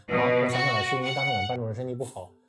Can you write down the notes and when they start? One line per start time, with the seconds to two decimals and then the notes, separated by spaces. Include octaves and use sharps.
0.10 B2
0.53 F#4
1.04 F#5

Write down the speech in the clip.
好，我想起来是因为当时我们班主任身体不好，